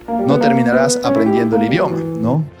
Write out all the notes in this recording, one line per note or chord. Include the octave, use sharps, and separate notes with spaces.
A#3
G3
B3
A#3
B3
C#4
E4
G4
E4
A#3
G3
F#3
E3